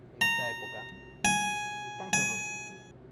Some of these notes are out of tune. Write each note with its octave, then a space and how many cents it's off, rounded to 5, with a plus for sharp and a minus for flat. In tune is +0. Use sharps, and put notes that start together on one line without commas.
A#5 -15
G#5 +5
G#5 +20